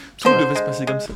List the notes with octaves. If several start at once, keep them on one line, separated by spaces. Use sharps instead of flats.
D3 C5
G#3
G#3